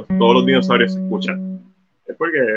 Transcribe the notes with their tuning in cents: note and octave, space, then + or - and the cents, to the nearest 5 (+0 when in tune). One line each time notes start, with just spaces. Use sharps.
F#3 +30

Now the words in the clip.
todos los dinosaurios se escuchan. Es porque,